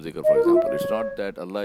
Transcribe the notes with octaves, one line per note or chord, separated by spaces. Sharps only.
D#5
A#4
F4
E5
C#5